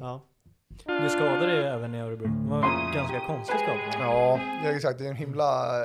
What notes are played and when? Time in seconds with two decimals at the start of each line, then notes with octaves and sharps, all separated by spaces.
0.89 D4 F4
2.25 D2 A2
2.63 F2 A#2 C#3 E4 E5 C6 D#6
3.09 G4
3.48 G#3 G#4 B4 G#5
4.35 C4 G#4